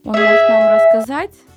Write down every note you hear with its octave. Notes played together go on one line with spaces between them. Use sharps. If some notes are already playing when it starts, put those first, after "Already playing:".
G#4 E5